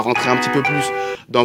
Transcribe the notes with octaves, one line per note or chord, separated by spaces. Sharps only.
B3 D#4 F#4 G#4 G#5
G4 B4 G5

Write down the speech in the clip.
rentrer un petit peu plus dans